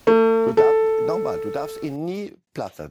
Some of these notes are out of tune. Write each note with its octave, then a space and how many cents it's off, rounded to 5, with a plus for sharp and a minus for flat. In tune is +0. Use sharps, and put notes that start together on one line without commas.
A3 +40
A4 +5